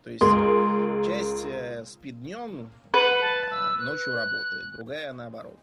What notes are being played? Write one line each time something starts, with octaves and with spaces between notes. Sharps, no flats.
C#2 C#3 G#3 G#4 A#4 C6
B4 F#5
A5
E6
F#6